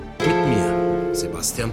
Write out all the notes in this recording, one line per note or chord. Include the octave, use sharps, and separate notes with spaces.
F3 E4 G#4 A4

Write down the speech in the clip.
Mit mir, Sebastian